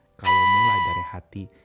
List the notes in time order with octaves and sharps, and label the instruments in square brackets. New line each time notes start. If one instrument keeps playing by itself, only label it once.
[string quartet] B5